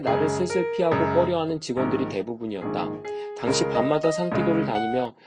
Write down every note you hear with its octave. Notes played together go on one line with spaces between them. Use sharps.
F#2 C#3 G#3 G#4
A#4
F#2 C#3 G#3
A#1 G#2 D#3
A#1 G#2 D#3 G#4
G#4
C#2 C#3 G#3 A#4
D#5
D#5
C#2 C#3 G#3
F#5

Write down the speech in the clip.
나를 슬슬 피하고 꺼려하는 직원들이 대부분이었다. 당시 밤마다 산기도를 다니며